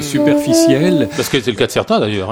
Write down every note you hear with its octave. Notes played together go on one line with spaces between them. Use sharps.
D4
E4
D4